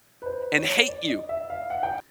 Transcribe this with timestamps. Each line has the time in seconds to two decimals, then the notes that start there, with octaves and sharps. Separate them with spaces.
0.22 B4
0.26 C5
0.57 C#5
0.88 D5
1.08 D#5
1.29 E5
1.50 F5
1.70 F#5
1.83 G5